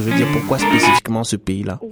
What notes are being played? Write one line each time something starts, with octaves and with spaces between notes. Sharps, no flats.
F3 C#4
D3
G2
G#3 D4 F#4 A4 A#4
D4 D#4 F4 A#4
B2 B3 F#4 G#5 B5